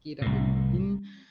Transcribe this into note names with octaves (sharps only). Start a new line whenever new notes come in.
C2 A2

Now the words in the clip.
gehe da irgendwo hin